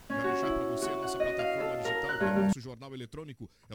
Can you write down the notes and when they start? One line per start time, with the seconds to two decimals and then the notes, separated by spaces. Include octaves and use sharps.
0.10 C#4
0.24 F#4
0.43 E4
0.82 F#4
1.02 F#5
1.20 D#5
1.39 F5
1.60 A4
1.85 A#4
2.09 F#6
2.20 G2
2.36 G3